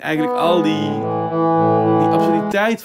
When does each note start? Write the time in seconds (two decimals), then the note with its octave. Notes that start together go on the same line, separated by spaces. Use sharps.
0.16 B3
0.44 G#3
0.72 A2
1.00 E3
1.29 E3
1.57 A2
1.85 E3
2.14 G#3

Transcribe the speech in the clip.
eigenlijk al die, die absurditeit